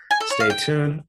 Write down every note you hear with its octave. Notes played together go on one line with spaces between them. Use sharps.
G#5
A4
C#5
F5
G5